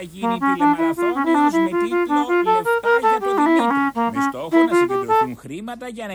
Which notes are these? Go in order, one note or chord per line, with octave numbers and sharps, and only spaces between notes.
A#3
C#4
D4
E4
F4
C#4
E4
D4
E4
F4
F4
D4
F4
A4
A#4
A#4
A4
G4
D4
E4
A#3
C#4
A#3
C#4
E4
F4
G4
A4